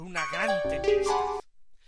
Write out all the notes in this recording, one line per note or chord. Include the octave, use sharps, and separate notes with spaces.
C#6 D#6 F#6 G6 C#7 D7
D5
D5 G5 G#6
A1
G4 G#4
F#5 G#5 A5 B5 C6 D6